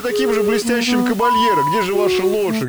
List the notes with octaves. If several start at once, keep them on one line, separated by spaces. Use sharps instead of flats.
G#4
A#3
B3
B5
F#4
A3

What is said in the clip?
таким же блестящим кабальеро. Где же ваша лошадь?